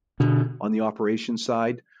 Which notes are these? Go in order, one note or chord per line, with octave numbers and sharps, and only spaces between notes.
B2 D3